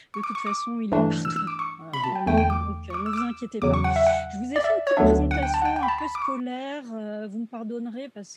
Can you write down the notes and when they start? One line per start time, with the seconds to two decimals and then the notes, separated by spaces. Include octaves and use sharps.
0.14 C#6
0.23 D6
0.35 C#6
0.47 D6
0.92 G2 E3 A3 D4
1.25 E6
1.36 E6
1.47 D6
1.59 C#6
1.93 B5
2.04 A5
2.15 G5
2.26 E2 D3 A3 G5
2.38 G5
2.50 D6
2.90 C#6
2.94 D6
3.06 E6
3.13 D6
3.17 E6
3.62 E2 C#3 F#3 D6
3.74 C#6
3.84 F#5
3.96 E5
4.06 F#5
4.56 D5
4.64 E5
4.87 C#5
4.97 D2 D3 F#3 B3 D4 E5
5.31 F#5
5.43 G5
5.54 A5
5.62 F#5
5.65 G5
5.76 G5
5.83 B5
5.88 A5
5.98 B5
6.15 D6
6.22 C#6